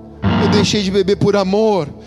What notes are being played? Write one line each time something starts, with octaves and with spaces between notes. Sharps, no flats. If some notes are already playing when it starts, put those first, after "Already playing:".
G2 F3 A#3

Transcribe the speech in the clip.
Eu deixei de beber por amor